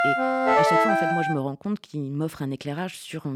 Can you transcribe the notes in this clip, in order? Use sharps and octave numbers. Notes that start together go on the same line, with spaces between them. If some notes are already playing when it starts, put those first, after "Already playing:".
Already playing: F5
C4
A4 E5
D5
E5
E4
G5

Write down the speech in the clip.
Et à chaque fois, en fait, moi, je me rends compte qu'ils m'offrent un éclairage sur.